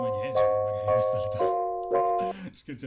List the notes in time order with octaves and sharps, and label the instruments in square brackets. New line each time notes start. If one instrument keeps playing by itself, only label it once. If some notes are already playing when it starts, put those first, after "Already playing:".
Already playing: [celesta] C5 F#5 C6
C5 D#5 F#5 C#6
C5 D#5 F#5 C#6
F#4 A#4 C#5 F5 C6
F#4 A#4 C#5 F5 C6